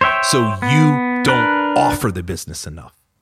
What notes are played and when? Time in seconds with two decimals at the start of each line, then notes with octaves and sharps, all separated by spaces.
0.01 C5 C#5 E5 G5
0.62 B3
1.28 D4 A#4 B4